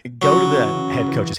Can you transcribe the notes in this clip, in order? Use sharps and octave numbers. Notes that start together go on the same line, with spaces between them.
C#3 F#3
C#3
E3
C#3
C#3
E3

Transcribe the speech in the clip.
go to the head coaches?